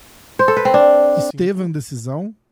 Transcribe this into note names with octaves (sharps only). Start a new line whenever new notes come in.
C5
A4
B4
C4
D4